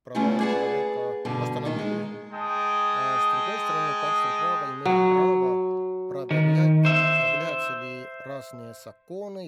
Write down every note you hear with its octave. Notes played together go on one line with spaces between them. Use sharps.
G3 A3 B3 C#4 E4 F4
G#4 B4 D5 F#5 G#5 A5
G2 B2 D3
A#2 D#3 D#4
G#3
G#3 G5 A5 D#6
F#3
D#3
C5 E5